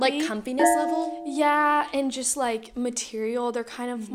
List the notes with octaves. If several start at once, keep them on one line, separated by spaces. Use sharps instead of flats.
E4 D5 F5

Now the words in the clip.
like comfiness level. Yeah, and just like material, they're kind of mm-hmm.